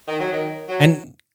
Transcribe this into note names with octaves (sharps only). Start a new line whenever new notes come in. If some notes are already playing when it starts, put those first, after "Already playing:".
D#3
F#3
D#3
F#3